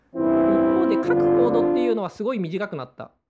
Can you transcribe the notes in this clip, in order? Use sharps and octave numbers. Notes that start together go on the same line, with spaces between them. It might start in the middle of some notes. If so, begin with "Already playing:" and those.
A1 G2 E3 C4 E4
G1 F2 D3 F3 D4 F4
D4 F4